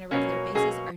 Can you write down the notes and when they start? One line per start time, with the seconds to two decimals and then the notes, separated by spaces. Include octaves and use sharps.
0.11 B2 F#3 A#3 C#4
0.55 B2 F#3 A#3 C#4 G#4